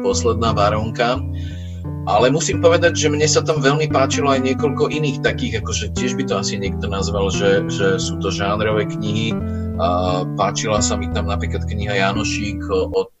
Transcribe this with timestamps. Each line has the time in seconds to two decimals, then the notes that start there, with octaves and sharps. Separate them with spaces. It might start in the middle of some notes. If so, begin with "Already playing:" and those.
Already playing: B3
0.13 F2
0.47 D3
0.81 D3
1.16 F2
1.50 F2
1.85 D3
2.18 D3
2.53 G2 D4
2.87 G2
3.22 D3
3.57 D3
3.90 G2 D4
4.13 C4
4.24 G2
4.35 B3
4.58 D3 B3
4.93 D3
5.28 E2
5.62 E2
5.96 B2 G3
6.31 B2
6.66 E2
6.99 E2
7.33 B2 F3
7.56 E3
7.68 B2
7.80 E3
8.03 F2
8.37 F2
8.71 D3 E3
9.06 D3
9.31 G3
9.40 F2 A3
9.74 F2
10.09 D3
10.43 D3
10.78 E2 B3
11.12 E2
11.46 B2
11.81 B2
12.15 E2 D4
12.49 E2